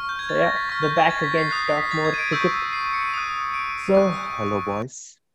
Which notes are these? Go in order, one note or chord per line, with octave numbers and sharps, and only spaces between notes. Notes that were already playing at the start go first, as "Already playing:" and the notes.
Already playing: C#6 F6
G6
G#6
A6
A#6
B6
C#6 F6 A#6
G6
G#6
A6
B6
C7
D#6 F#6 C7
B6
B6
A6
G#6
D#7
D7
C#6 E6 G6
C7
C#7
D#7
D#6 F#6
D7
C#6 F#6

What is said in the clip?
So yeah, they're back again to talk more cricket. So hello, boys.